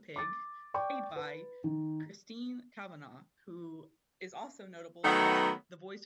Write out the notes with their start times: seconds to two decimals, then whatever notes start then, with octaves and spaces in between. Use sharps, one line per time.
0.16 D6 A6
0.74 D5 G5 C#6 D6
1.16 B4
1.64 D#3
5.04 D#3 F#3 A3 B3